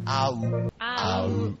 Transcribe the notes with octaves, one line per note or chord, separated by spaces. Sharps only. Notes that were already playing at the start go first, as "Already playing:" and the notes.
Already playing: A2 F3
A#2 F3 C5 D#5
A#4 D5